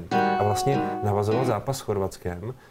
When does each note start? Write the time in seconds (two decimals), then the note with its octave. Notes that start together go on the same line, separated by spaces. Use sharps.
0.11 G#2 D#3 G3 F#4
0.72 G#2 D#3 G3
1.31 E3 G#3 C4 F#4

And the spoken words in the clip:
Mm. A vlastně navazoval zápas s Chorvatskem,